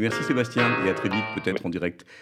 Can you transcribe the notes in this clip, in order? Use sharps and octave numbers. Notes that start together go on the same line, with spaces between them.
G#1 A#3
A1 D#3 F#3 D#4 G#4 E5
A2 A#4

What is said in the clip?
Merci Sébastien et à très vite peut-être en direct